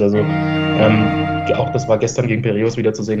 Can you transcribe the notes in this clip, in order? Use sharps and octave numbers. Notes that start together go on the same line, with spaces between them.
F#2 D#3 F5